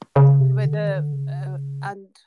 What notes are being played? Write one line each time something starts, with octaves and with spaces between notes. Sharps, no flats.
C#3
C3
D3
D#3
D3
C#3